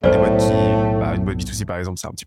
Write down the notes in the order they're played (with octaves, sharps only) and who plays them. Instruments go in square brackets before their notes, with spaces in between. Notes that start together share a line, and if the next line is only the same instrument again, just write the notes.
[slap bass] B1 [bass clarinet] A2 [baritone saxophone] A3 [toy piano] C5 D5